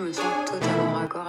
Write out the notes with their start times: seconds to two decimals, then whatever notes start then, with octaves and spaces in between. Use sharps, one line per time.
0.17 D4 G#4 C#5 G#5
0.61 B2 D#3 E3 A3 E4 B5